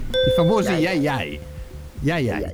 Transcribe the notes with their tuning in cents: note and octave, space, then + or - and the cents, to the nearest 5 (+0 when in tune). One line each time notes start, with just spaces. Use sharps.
C5 -30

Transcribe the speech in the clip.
I famosi yai, Yai.